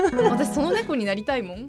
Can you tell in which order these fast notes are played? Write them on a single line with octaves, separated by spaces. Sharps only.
B3 B4 F3 G#4 G#3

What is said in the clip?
私その猫になりたいもん。